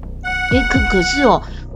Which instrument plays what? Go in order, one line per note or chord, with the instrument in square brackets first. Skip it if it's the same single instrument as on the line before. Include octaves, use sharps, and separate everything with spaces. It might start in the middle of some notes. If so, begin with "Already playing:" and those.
[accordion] F#5